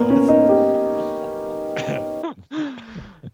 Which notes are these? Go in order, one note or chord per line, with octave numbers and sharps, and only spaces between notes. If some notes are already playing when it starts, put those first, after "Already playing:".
Already playing: A#3 B3
C#4
D#4
G4